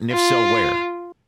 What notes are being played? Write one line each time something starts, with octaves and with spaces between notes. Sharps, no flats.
F4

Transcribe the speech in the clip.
And if so, where?